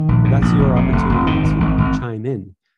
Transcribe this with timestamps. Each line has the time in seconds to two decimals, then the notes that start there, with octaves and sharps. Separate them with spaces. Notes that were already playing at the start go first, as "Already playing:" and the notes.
Already playing: D#3
0.08 A#1
0.24 G#2
0.42 A#1
0.59 F1
0.76 C3
0.92 F1
1.09 F1
1.27 G#2 D#3
1.44 G#1
1.60 G#1
1.78 G#1